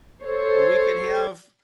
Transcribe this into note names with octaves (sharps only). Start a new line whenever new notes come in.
A4 C5 C#5